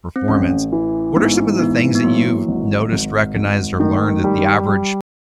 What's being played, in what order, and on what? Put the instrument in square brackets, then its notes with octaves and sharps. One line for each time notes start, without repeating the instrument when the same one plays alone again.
[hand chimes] C4
[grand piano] A1 [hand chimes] C#4
[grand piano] E3
[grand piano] G#2 [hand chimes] B3
[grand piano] E3 [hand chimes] B3
[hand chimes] B3
[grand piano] F#3 [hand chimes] A#3
[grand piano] G#1
G#1
G#1
[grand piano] D#3 [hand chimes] A3
[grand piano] G3
G3